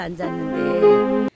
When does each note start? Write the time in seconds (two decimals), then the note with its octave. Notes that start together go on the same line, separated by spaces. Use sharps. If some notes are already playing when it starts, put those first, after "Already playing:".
0.23 G#3 C4 E4
0.53 F4
0.82 G#4